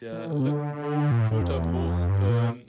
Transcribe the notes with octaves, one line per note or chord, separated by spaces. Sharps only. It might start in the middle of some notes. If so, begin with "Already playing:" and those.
E3
D3
C3
D3
A#2
A2
A2
F2
E2
F2
E2
F2
G2
A#2